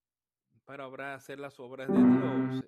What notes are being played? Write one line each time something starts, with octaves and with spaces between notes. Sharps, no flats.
G3
B2
C3